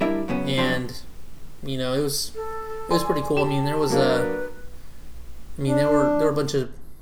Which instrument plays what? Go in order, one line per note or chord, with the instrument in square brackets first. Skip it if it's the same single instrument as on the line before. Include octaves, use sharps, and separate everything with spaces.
[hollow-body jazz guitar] G3 D4 E4 A#4 E5
F#2 C#3 B3 C#4
F3 F#3 C4 D4 G4 C5
[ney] A4
[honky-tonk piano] D5 G#5 C6
[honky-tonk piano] G4 [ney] A5 [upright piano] E7
[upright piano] F#3 A#3 D4
[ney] B4
[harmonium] D4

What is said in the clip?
and you know it was it was pretty cool. I mean, there was a, I mean there were there were a bunch of